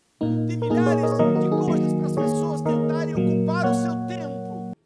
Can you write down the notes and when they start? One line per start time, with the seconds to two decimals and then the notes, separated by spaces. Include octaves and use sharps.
0.21 A#2 A#3 D#4
0.62 A#4
0.70 A#2 A#3 D#4 G#4
0.86 G#4 C#5
1.03 A#4 D#5
1.12 C#5
1.19 D#3 F#3 A#3 A#4 D#5
1.35 F#4 A#4
1.52 D#4 G#4
1.68 D#3 F#3 A#3
2.17 D#3 A#3 G#4 C#5
2.66 D#3 A#3 A#4 D#5
3.15 A#2 F#3 A#3
3.63 A#3 C#5 F#5